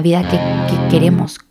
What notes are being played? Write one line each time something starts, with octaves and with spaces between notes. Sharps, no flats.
F2 C3 D#3 G#3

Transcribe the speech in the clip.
vida que, queremos,